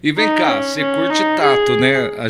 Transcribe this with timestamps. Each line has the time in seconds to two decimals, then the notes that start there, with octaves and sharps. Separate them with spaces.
0.17 D#4
0.48 C#4
0.79 C#4
1.10 D#4
1.42 G#4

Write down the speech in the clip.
E vem cá, você curte tato, né? A